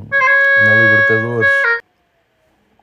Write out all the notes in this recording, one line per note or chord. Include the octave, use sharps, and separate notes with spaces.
C#5
C5
C#5
C#5
A#4